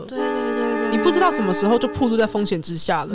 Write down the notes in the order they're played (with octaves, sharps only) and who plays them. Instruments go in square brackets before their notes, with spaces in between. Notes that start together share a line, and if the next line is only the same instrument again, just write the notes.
[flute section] D4 G#4 A5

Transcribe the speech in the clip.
对对对对，你不知道什么时候就暴露在风险之下了。